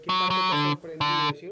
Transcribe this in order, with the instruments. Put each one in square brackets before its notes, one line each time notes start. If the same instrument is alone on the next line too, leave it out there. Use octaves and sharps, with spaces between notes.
[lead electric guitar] F#3
F#3
D3
D3